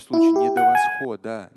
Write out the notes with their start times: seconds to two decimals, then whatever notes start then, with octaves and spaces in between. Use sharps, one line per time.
0.13 E4
0.36 G4
0.57 F#5
0.75 G#5